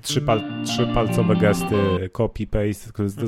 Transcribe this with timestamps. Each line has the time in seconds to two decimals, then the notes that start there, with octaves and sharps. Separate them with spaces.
0.10 D3
0.29 D4 F5
0.49 A#2
0.69 A#2 F5
0.78 D5
0.89 D4
1.09 F3 G4
1.21 F4
1.28 F2
1.35 G4
1.47 F2 G4
1.61 G4
1.67 F2
1.74 C5